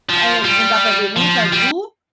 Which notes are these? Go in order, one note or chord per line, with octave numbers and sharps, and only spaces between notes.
F3
G3
F3
G3